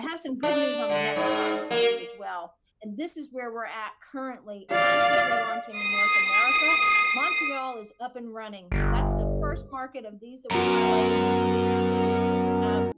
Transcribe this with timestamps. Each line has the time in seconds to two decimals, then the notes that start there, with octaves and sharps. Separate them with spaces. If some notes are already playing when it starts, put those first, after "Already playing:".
0.43 D4
0.89 D3
1.16 G#2
1.71 A#3
4.70 D5 F5
5.79 D#6 C7
8.72 G1
10.51 F#2 B3 F#4 A#4 A#5